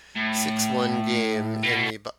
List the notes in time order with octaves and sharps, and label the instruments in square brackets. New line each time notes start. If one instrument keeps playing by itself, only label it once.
[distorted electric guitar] A2
B2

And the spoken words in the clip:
6 1 game in the